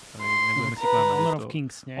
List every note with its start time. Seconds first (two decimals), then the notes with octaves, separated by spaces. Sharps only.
0.21 C6
0.78 B4 A#5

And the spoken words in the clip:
Nebudeme si klamať. Honor of Kings, nie?